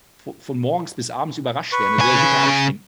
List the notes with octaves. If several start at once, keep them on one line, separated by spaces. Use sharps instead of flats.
B4 C#6
C#3 G#5